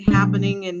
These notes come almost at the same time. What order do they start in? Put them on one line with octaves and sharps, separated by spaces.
G#3 D4 B2 F#3